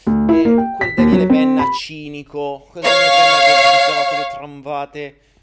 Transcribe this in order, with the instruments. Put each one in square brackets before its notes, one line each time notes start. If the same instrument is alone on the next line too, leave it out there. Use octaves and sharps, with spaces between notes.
[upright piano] D2
E4
A#3
G5
B6
D#2
F#3
C4
B5
[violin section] C#5 F5